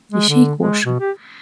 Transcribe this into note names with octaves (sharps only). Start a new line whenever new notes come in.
G#3
D3
G#3
B2
G4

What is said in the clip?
і ще й кошик.